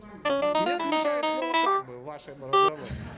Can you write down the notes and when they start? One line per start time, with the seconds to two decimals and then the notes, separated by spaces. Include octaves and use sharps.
0.25 D4
0.29 C#4
0.42 D4
0.54 D#4
0.66 F4
0.79 E4
0.92 D#4
1.04 D4
1.22 D#4
1.41 E4
1.53 E4
1.66 G4
2.53 G4